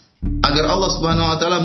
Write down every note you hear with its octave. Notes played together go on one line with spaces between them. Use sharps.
D#1 D4
G1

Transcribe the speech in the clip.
agar Allah Subhanahu wa taala